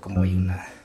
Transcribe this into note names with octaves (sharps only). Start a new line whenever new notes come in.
F#2